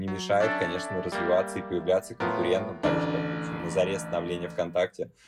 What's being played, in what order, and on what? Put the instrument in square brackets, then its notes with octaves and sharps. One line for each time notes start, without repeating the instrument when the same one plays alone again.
[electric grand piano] F#3
[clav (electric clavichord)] C#4 D4 A4 [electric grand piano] D5 E5
[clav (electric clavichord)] G3 A#3
[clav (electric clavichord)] A2 B3 [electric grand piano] F4 A#4
[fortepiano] A1 D2 D4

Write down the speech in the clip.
не мешает, конечно, развиваться и появляться конкурентам, так же, как, в общем, на заре становления ВКонтакте